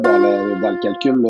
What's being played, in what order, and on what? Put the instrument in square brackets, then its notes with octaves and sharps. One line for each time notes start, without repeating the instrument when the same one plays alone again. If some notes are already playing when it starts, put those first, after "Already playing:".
[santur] F4